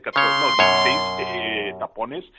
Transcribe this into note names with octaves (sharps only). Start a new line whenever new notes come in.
C#3 C#5 C6
F#2 B2 C#5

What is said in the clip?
14, no 16 eh, tapones